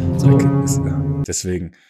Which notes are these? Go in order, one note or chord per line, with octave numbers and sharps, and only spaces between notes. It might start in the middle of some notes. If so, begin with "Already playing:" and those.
Already playing: G1 F2 C3
C#3
G1 F2 C#3